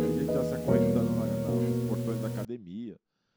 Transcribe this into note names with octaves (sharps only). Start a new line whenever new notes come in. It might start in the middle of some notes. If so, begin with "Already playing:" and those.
Already playing: E2 D#3 A#3 G#4 B4
B4 D#5
E2 B2 G3 A#3 A#4 C#5
B2 A#3